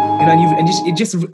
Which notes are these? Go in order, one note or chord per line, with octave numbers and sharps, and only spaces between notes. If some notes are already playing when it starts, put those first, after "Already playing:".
Already playing: G#2 G#5
G#5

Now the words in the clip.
You know, and you and just it just